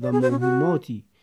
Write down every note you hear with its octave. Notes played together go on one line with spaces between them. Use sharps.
D5
G#4
C5
C#4
F#4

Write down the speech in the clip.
و موهوماتی